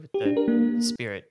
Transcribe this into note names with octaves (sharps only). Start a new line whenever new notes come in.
G4
D4
A#4
A#3